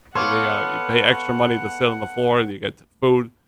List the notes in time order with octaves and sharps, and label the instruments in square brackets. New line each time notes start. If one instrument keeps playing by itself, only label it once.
[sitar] B3 [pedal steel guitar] A4 C#5 F5 [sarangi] F#5 [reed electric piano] C6 D6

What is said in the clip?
they, uh, you pay extra money to sit on the floor and you get food.